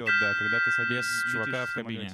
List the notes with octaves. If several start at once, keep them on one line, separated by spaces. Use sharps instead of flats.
F6 G6 B6 E7